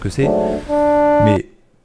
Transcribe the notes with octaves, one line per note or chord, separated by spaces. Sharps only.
G#2 F#3 A3 D4
D4